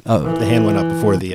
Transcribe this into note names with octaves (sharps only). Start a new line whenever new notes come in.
E3